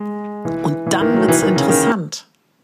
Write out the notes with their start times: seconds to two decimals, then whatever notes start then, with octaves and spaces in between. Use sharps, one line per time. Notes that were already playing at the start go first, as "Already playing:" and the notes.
Already playing: G#3
0.45 E3
0.87 E3
1.01 D#3
1.14 F#3
1.28 E3
1.42 D#3
1.56 C#3
1.69 D#3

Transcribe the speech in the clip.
Und dann wird's interessant.